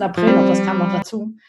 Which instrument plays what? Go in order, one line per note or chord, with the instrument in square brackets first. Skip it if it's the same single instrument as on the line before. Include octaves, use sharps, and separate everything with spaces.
[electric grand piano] F3
[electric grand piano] G3 [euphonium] C4